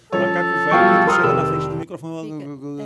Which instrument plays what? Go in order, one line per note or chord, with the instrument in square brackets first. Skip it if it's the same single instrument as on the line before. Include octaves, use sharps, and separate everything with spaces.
[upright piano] F3 C#4 C#5 [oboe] A4
[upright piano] B2 F3 G3 [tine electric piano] F5 G5 C#6
[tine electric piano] A#4 [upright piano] C6 D#6 F6
[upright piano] F1 D#3 G4 [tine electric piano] E6